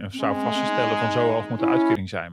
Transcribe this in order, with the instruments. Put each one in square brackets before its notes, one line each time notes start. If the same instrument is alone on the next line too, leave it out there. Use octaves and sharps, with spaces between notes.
[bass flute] C4
[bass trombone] G#3 [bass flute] C#4
[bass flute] C4
A3
C4
D#4
[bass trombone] C#4 [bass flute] E4